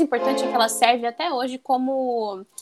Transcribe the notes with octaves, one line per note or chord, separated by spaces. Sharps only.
A3 C#4 F4 G#4 C5